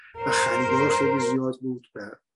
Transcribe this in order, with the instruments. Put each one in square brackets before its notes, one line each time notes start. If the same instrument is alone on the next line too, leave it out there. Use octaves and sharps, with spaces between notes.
[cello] A#4 C5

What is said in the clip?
و خریدار خیلی زیاد بود و